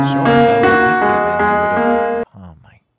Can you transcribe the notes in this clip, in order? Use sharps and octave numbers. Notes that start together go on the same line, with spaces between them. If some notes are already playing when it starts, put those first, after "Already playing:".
Already playing: C#3
A#3
F#4
G#3
G#3
A#3